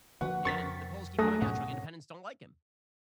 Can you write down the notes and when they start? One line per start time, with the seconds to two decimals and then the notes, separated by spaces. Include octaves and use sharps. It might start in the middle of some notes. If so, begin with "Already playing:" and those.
0.21 D3 F3 A#3 F#4 B4 F#5
0.45 F2 C4 A#4 C5 C#6 A6 B6
1.19 F#3 A3 D4 G#4 D#6 A#6
1.42 G#2 B2 C4 C#4 F#5